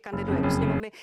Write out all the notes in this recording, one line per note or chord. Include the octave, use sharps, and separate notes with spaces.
F#1
F2 C#3
F#1
C#3